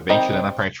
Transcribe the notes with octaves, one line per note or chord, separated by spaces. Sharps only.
D#3 G3 C4 D#5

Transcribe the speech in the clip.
bem, tirando a parte